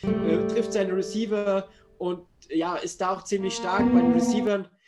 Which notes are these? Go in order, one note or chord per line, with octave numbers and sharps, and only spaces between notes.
G3 A3
A#3
B3